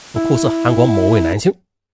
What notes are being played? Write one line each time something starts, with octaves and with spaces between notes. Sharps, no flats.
E4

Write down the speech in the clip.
酷似韩国某位男星。